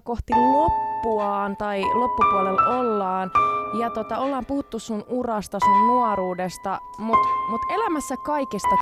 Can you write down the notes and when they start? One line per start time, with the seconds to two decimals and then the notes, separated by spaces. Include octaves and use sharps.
0.32 A5
1.83 B5
2.21 D6
2.58 E6
3.35 D6
5.62 B5
7.13 C6
8.64 B5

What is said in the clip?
kohti loppuaan tai loppupuolella ollaan. Ja tota, ollaan puhuttu sun urasta, sun nuoruudesta, mutta mut elämässä kaikista